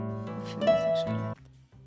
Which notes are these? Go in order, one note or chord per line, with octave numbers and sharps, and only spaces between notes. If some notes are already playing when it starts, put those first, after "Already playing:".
Already playing: A2 G3
E3
D5
E3 E5
A2